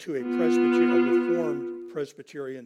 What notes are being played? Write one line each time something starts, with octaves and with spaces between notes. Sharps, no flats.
B3 F4